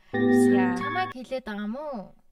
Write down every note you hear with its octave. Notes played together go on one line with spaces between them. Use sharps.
A2 B3 G4 A6 A#6
C#6 G#6 A6